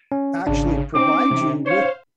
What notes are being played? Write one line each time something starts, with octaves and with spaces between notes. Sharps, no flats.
C#4
G#1 C#3 D4
C4 C#4 D#4 D6
C3
C5 C#5 F5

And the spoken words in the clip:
actually provide you with